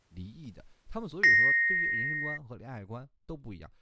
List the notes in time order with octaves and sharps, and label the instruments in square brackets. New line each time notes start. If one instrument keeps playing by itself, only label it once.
[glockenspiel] A#6 C7